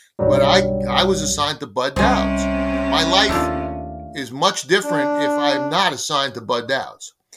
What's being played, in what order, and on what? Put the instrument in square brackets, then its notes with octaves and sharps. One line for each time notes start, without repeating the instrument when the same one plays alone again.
[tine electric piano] B1 G2 F#3 G3
[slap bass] C2 [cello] C3 C#4 [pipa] C5 D#5 G#5
[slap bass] D#2 [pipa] A3 D4 F4
[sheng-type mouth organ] D4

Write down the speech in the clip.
But I I was assigned to Bud Douds. My life is much different if I'm not assigned to Bud Douds.